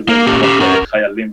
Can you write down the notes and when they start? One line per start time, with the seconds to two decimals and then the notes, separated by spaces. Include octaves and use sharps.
0.08 A#3 A#4
0.26 C#4 G4
0.43 C#4 G4
0.61 C#4 A#4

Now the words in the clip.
זה לשלוח אה, חיילים